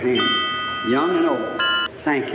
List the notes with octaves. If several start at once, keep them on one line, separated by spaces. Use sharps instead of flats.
D#6 F#6 B6 C#7 E7 G7
C6 F6 G#6 A6 E7 F#7